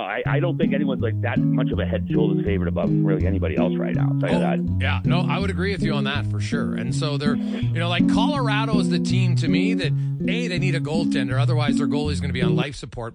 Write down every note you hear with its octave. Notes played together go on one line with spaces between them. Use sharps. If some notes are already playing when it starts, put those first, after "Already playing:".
C#3
F3 G#3 B3
G#2
D#3 A#3 C#4
F2
D#3 F#3
F2
D#3 G#3
F2
F3 B3
C#3
F3 B3
F#2
C#3 F3 B3
F2
C#3 G#3
G#2
F3 A#3
C#3
G#3 B3
A#2
F#3 A#3 C#4
C#3
F3 B3
B2
F#3 C#4
C#3
F3 B3
C#3
G#3 C#4
B2
A#3 C#4
F2
D#3 F#3